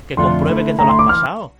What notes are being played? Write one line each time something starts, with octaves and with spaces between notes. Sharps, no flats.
F2 D3 A3 D4 F4 C6
D3 A3 E4
D3 A3 E4 A#5
C6
D6
E3 F6